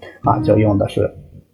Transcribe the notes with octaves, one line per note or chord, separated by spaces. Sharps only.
B2 D3 D#4
F2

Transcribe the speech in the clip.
啊，就用的是